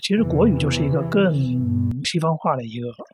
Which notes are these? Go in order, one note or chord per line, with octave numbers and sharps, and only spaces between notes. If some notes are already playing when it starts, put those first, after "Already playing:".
E2 C3 E3
G2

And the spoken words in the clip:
其实国语就是一个更西方化的一个，